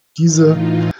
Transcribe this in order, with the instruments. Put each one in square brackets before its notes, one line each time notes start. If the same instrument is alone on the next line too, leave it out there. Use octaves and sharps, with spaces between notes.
[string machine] A2 E3 D#4 F4